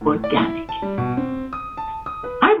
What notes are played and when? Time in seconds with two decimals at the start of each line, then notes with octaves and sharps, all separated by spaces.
0.01 A2
0.24 D5
0.39 E4
0.69 A5
0.82 G3
0.98 B2
1.17 C4
1.53 D#6
1.77 A5
2.06 D#6
2.24 B4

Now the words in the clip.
organic. I